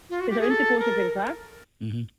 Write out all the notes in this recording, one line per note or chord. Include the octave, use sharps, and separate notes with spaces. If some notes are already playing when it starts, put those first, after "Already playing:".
F4
F#4
G4
G#4
A4
A#4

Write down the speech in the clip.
til að það Mm -hmm.